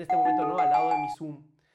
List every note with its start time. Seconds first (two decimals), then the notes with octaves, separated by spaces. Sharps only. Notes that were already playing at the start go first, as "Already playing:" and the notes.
0.10 F#5
0.25 D#4
0.42 A4
0.58 F#5
0.74 G#5
0.91 G#5